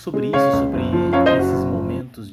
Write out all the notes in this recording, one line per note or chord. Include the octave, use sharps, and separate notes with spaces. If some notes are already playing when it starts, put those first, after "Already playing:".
G#3
C#3 C#5 F5
C#2
F#1
F3
F#2 C#5 F5
C5 D#5
F#1
F#4
F#1
F3